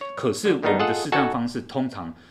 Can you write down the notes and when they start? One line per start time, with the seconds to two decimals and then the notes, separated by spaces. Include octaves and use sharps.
0.01 C#5
0.45 D3
0.63 A2 D#3 G3 B3 D4 D#4
0.79 F4 G#4 A4 D#5 F#5
1.12 D#4 F#4 A4 F#5 G#5 A5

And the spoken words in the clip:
可是我们的试探方式通常